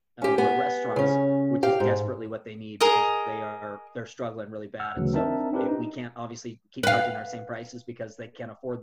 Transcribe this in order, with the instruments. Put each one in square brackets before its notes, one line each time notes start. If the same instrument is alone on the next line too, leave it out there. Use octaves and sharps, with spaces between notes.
[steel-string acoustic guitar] C#4 G4
B3 G#5
C#3 C#4
G4 F5
G#2
[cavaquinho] G#4 A#4 D#5
[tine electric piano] F#5 E6 F6
D2 C#3 E3 F#3
C4 D4 D#4 A#4 E5 A5
C4 D4 E4 G4 A#4 B4
D#4
[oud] B4 F5